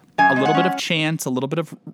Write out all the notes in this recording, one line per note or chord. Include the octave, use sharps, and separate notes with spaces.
F#2 G#5
G#3
F#5
C#4